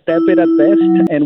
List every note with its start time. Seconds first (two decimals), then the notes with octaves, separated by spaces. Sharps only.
0.09 E4
0.28 E4
0.45 E4
0.63 E4
0.81 F#3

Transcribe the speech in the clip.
tepid at best. And